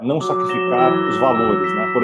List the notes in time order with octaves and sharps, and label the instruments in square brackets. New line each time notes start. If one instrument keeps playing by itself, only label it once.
[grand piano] F#3 [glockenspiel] D6
[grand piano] F#3 [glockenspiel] A#6 E7 G7
[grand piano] F#3
[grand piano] E3 [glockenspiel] E6
[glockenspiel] A#6 E7
[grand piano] F#3 [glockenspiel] E6
[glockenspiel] B6 E7 G7